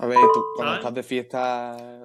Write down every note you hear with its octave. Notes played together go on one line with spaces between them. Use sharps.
B5
A4
C6